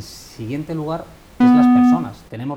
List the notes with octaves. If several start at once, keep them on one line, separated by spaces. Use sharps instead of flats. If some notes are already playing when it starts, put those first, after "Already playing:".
B3